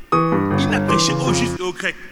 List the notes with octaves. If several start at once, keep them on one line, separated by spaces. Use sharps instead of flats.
E3 C#6 D#6
G2
G1
G1
E3 C6 D6
C#3
F2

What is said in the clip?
Il a prêché aux Juifs et aux Grecs.